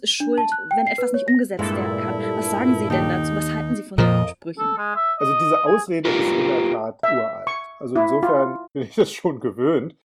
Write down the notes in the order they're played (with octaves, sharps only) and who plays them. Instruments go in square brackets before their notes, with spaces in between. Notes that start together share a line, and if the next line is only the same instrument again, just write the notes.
[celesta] D4
A5
F#6
G5
C7
B4
C#5
A#6
[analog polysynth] G2 A#2 A4 [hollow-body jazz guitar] G#3 [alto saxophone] E4
[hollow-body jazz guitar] D#2 G4 [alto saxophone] D#4
[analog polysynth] F2 [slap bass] A#2 F3 [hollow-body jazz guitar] A#4 [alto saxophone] D#5
[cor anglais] A4
G#3
E5
D#5
G#4
[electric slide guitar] F4 G4 A#4 B4
[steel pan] E5
C#6
E4
F4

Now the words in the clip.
ist schuld, wenn etwas nicht umgesetzt werden kann. Was sagen Sie denn dazu? Was halten Sie von solchen Sprüchen? Also diese Ausrede ist in der Tat uralt. Also insofern bin ich das schon gewöhnt